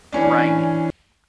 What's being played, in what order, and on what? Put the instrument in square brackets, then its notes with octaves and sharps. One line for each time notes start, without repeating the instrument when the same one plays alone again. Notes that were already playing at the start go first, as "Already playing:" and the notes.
[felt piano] E3 C#4 D4